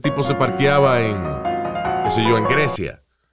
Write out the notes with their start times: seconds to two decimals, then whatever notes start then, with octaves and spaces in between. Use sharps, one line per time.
0.04 G#1 C#5
0.25 F#2 F4 F5
0.44 F#3 F#4 F#5
0.64 F#3 F#4 F#5
0.77 C#5
0.85 G#1 D#5
1.05 F#3 C#5
1.25 G#1 D#5
1.45 G#1 F4 F5
1.65 A#1 D#5
1.75 F5
1.85 A#1 F#4 F#5
2.04 A#1 G#4 G#5
2.25 F3 B4 B5
2.45 A#1 C#5 C#6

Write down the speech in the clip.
tipo se parqueaba en, qué sé yo, en Grecia.